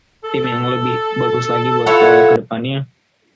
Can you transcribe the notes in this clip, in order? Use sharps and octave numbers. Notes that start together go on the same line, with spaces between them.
A4
E4 F4 A4 C#5 F#5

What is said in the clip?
tim yang lebih bagus lagi buat ke ke depannya